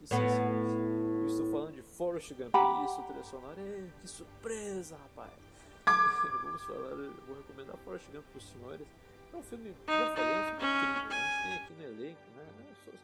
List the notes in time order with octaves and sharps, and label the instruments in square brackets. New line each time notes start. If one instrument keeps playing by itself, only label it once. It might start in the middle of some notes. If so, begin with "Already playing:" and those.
[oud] A2 B3
[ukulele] G4 F#5 A#5 B5
[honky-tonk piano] D6 G#6
[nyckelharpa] D#4
D#4
C#4
G#5